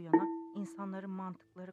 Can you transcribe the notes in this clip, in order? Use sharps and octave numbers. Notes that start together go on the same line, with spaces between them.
E4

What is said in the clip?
yana insanların mantıkları